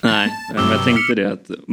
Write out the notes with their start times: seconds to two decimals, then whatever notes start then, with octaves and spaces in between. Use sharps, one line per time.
0.08 A5
0.57 G2 C3 F#3 D6 E6 G7
0.96 F6 B6 C#7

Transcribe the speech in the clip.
Nej, men jag tänkte det att